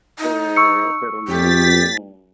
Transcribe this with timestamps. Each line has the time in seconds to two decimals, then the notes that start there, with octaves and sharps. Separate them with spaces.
0.19 D#4
0.56 C#6 E6 C#7
1.28 F2 G4 A6 B6